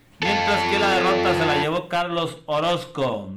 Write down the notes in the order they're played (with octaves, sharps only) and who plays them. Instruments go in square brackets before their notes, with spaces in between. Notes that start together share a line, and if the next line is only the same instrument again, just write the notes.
[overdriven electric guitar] F4 A4